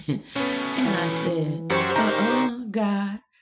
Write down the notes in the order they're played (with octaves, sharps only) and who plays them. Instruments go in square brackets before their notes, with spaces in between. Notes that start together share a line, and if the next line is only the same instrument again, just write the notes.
[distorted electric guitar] B2 A3 [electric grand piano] B3 C#4
[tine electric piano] E3
[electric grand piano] F#2 [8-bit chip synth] G4 C5 C#6 [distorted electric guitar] C#5 F#5
[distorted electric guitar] C#3 D5 [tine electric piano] D#4 A#4 [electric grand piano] A#5 G6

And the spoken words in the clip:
and I said, uh uh God,